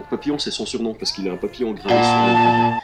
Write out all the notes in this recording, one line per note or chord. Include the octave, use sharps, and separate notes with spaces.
A#2 F4 D5 F#5 A5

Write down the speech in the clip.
Papillon, c'est son surnom parce qu'il a un papillon gravé, sur, euh, gravé,